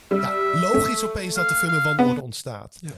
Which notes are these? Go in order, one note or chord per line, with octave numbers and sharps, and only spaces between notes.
G3 E5
A3
F5
F5
B3